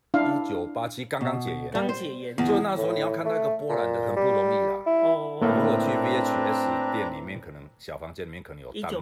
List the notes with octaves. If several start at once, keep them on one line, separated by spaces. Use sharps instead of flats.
D4 E4 F5
B2
G3
C5
E2
A2
A3
A#2
G3
E4
A2 A#3 C4 D4 A4 B4 F5 A#5